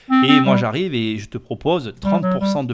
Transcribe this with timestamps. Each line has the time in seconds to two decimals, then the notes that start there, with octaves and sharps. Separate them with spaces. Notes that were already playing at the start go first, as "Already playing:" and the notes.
0.11 C4
0.29 C4
0.46 G3
2.05 G3
2.23 F#3
2.40 G3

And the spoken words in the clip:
et moi j'arrive et je te propose 30% de